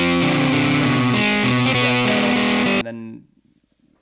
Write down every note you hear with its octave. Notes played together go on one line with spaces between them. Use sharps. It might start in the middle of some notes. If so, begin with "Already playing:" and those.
Already playing: F3 C4
D3
D3
B2
G#3
B2
C4
B2 B3
G#3
G#3
G3